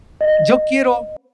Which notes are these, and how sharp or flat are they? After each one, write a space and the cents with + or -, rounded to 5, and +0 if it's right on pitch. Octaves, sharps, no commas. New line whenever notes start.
D#5 -15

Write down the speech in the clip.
yo quiero